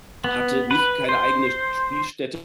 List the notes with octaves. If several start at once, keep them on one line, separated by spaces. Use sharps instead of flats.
B3
B4
C5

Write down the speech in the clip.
hatte nicht keine eigene Spielstätte.